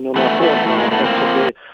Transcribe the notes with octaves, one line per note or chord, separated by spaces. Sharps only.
E3 A3 B3
E3 A3 B3
A2 A3
G#3 A#3
A2 A3 B3
A#3 C4
F3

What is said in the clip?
non affronta, nel senso che